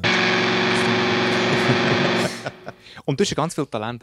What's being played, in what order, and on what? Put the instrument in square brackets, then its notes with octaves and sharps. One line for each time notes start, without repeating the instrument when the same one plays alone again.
[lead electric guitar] A#2 F#3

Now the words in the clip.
Und so. Ja. Das ist dann gut. Und du hast ja ganz viel Talent.